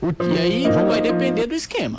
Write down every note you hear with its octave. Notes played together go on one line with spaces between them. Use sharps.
F3
A#3 D#4
F3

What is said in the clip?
O... E aí Vamos... vai depender do esquema.